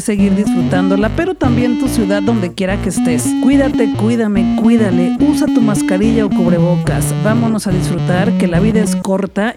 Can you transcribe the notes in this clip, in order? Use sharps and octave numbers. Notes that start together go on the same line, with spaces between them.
G1 G3
B3
F#2 C#3
C#4
G1
F#2 C#3 D4
A#1
A#2
A#1
B3
A#2
C#4
A#1 C#4
D4
C#4
A#2
A#1 A#3
A#3
A#2
B3
D2 C#4
C#4
D3
D4
D2 C#4
A#3
D3 F#3
E3
A#1 D3
A#2
A#1 D3
D3
A#2
E3
F#3
B1 E3
F#3
F#3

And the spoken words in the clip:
seguir disfrutándola, pero también tu ciudad donde quiera que estés. Cuídate, cuídame, cuídale, usa tu mascarilla o cubrebocas. Vámonos a disfrutar que la vida es corta